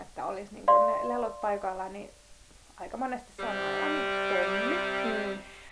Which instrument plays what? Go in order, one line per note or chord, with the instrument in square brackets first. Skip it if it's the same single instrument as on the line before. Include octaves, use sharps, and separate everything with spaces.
[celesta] D5 F5 C6
[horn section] C3 G3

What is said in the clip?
että olisi niin kuin ne lelut paikoillaan, niin aika monesti se on aivan niin kuin pommi. Mm.